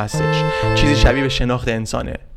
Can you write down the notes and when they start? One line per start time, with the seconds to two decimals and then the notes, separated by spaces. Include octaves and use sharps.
0.14 D#3 A4 C5 A5
0.63 A2